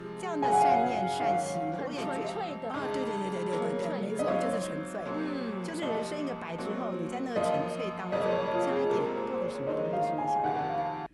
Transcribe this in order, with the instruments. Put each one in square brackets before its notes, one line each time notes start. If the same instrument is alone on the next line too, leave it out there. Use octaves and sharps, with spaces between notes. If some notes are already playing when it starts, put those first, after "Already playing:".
Already playing: [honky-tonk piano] C3 F3 G#3
[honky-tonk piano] C#3 F#3 C#4 F#4 [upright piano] G#5
[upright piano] F#5
F5
F#5
[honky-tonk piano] G#2 D#3 F#3 C#4 [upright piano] F5
[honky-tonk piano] C#2 C3 F3 C4
F2 C#3 G#3 D#4
C#3 F#3 A#3
[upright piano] D#5
[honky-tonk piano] G#2 F#3 C4 F4 [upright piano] C#5
[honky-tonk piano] C2 A#2 F#3 C4
[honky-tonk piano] C2 A#2 F3 [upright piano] D#5
[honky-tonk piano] A#2 F#3 C4 F#4
[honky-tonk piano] F#2 F3 A#3 F4 [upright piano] D#5
[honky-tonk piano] F2 C#3 F#3 A#3 [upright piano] D#5
[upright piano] C#5
F4
G#4
[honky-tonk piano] C2 A#2 G#3 C4 [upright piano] A#4
[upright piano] C5
C#5
[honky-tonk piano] D#2 D#3 G#3 D#4 [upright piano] D#5
[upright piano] F5
G#5
[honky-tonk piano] F2 C3 D#3 [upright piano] F#5
[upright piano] F5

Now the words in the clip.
这样的善念善行，我也觉得啊，对对对对对对对，没错，就是纯粹。嗯，就是人生一个白之后，你在那个纯粹当中加一点，到底什么东西是你想用的？